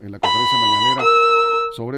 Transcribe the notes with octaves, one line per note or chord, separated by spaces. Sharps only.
B5
A#4 E6